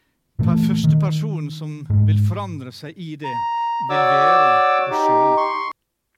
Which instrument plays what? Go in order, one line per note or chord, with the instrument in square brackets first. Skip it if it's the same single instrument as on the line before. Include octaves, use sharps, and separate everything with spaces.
[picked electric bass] A#2 E3 A3
D#3
G#2
[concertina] A#5
F#4 C#5 D5 D6 E6
D#4 G4
C6 C#6